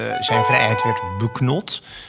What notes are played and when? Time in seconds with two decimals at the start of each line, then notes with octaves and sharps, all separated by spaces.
0.10 F#5
0.28 A4
0.33 B4 F#5
0.48 G#5
0.57 F#5
0.69 B4
0.81 A5